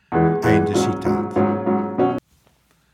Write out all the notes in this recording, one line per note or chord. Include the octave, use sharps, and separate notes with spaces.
E2 E3 G#3
E2 E3 G#3
G#2 F#3 C#4
G#2 F#3 C#4
G#2 F#3 C#4
G#2 F#3 C#4
B2 F#3 C#4